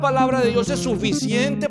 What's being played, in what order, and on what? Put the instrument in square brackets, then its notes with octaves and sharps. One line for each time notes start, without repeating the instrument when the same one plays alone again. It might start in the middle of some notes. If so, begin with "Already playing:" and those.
Already playing: [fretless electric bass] D3
D2
C4
C3 B3
F2 G#3
G3
C2 F3
C2
D3 C4
D4
D3 C4
G#3
D2